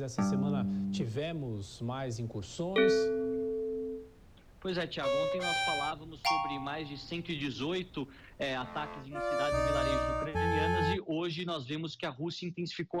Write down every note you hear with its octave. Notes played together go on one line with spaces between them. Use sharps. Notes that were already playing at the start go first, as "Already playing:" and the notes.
G2
C4 A4
C#5
G5
F5 G5 A#5 C#6
F2 A3
F4 D5
B1 D#4
F2 A4 G#5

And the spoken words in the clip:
Essa semana tivemos mais incursões. Pois é, Tiago, ontem nós falávamos sobre mais de 118 é, ataques em cidades e vilarejos ucranianas e hoje nós vemos que a Rússia intensificou